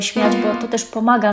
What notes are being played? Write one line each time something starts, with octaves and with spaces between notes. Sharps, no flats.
A#3 B3 F4